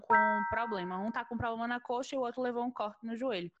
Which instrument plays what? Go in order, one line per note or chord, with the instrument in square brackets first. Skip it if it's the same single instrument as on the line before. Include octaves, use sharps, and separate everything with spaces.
[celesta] A#5 E6 G6 B6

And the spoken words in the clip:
com problema. Um tá com problema na coxa e o outro levou um corte no joelho.